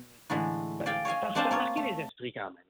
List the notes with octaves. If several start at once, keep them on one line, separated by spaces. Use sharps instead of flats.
A2 D3 E3 G#3
D5 F5 G5 G#5
C#5 D#5 F5 G#5
G#3 C4 D4 C5 F5 A5
A#3 F4 C#5
A3